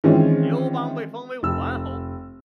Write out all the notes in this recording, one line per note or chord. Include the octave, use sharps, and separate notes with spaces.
D#3 E3 G#3 C4 C#4 F4
F1 E6